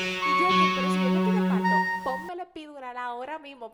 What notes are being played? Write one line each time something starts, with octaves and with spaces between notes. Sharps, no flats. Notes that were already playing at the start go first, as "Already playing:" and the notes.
Already playing: F#3
C#6
F#3
A#5